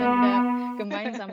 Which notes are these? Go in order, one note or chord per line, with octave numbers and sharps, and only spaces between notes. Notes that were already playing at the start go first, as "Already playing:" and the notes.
Already playing: B3